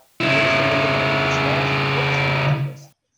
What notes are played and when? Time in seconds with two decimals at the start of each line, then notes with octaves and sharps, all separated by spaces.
0.21 C#3 E4